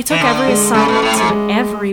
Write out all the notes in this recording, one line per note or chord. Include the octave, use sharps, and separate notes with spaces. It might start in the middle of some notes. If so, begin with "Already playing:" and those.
E3
D3
G#3
C#3 A3
B2
A2
G#2
G#3